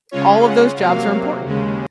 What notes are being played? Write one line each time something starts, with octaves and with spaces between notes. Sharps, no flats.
C#3 G#3 C#4 F4 C#5
F#5
C3 F#3 A#3 F5
D#2 C#3 G#3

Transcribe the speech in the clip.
all of those jobs are important.